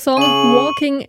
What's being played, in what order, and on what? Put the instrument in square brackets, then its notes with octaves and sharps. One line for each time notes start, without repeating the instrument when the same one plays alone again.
[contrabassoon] C#3 [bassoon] G#4 [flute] C#6 [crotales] D#7 F#7